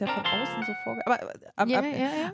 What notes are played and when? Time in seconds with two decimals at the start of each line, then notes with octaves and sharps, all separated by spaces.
0.07 C4 D4 A#4
0.24 C#2 F3 A#3 A4 C6
0.62 F#5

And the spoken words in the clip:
ja von außen so vorgeht. Aber äh, ab, ja, ab, ja, ja.